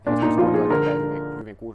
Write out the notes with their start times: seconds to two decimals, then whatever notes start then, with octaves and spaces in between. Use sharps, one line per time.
0.07 A#2 D4
0.22 A#2 D#4
0.38 F3 F4
0.54 F3 G#4
0.70 D3 A#4